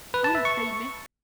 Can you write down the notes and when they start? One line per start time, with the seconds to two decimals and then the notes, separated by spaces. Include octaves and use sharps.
0.14 B4
0.24 A5
0.35 E5
0.45 C#6